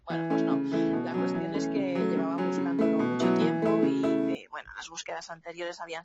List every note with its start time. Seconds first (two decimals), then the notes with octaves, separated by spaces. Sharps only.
0.10 E3
0.30 A3 C#4 E4
0.51 C#3
0.72 E3 A3 E4
0.93 B2
1.14 F#3 C#4
1.34 E3
1.54 A3 C#4
1.76 C#3
1.95 F#3
2.01 A3
2.17 C#3
2.38 F#3 C#4
2.57 C#3
2.79 A3 E4
2.99 B2
3.20 F#3 B3 E4
3.40 E3
3.62 A3 E4
3.82 C#3
4.03 A3 E4